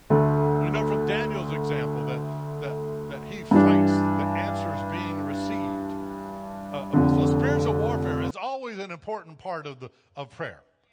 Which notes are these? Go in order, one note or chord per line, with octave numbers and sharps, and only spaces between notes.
D2 D3 A3
G2 E3 G3 D4
F1 F2 D3